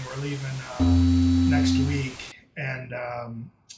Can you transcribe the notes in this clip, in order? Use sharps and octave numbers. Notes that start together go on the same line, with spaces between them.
F2 C4